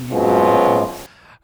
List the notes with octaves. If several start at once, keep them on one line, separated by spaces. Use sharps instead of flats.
F#2 B2 F#3 G#3 C4 F4